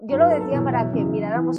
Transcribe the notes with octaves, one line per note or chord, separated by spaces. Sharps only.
G#2 F#3
B4
A4
A4
E2 B2 F#3 C#5
E5
E2 C#3 F#3
E3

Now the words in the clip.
yo lo decía para que miráramos